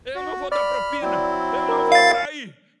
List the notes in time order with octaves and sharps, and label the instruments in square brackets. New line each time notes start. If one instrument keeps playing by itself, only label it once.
[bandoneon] F#4
[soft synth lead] D5 [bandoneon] B5 F6
[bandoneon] F#3 C4 E4
[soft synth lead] A#4
[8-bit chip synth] F5 A6